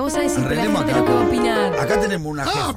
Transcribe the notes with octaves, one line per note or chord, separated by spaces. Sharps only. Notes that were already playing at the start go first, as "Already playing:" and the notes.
D#4
D4 F4
D#4
D4
D#4
D#4 F#4
F4 G#4
D4 F4
F4 G#4
G#4 B4
A#4 D5
G#4 B4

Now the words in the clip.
Vos sabés siempre la gente acá lo que va a opinar. Acá tenemos una ah, jefa.